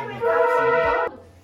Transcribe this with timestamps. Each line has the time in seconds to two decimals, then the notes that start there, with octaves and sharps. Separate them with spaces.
0.20 A#4 B4 E5